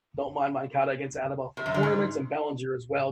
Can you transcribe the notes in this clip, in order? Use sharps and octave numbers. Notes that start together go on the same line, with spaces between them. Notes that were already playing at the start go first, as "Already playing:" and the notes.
C3
F#2
D3
G#2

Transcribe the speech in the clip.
don't mind Moncada against Anibal for tournaments and Bellinger as well.